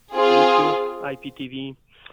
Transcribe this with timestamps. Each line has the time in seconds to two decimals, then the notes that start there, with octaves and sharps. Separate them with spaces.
0.15 C4 F4 G#4